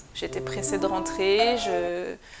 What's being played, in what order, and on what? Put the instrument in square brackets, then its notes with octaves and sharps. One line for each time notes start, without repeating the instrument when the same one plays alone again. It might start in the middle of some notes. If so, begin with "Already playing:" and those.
[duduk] C3
D4
E4
[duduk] C#4 [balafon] F5
[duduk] A4